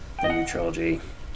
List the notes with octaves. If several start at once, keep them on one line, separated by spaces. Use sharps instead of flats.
G5
D#5
F#5